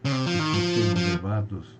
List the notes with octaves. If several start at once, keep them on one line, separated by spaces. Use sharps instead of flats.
C#3
C3
F3
D#3
F3
F3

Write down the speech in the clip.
que estão sendo levados